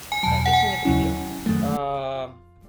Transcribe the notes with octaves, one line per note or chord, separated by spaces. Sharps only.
G#5
E2 B2 F#3 A5
F#5
G#5
D#2 C#3 F#3 C#4 E4
F#2 D#3 F#3 A3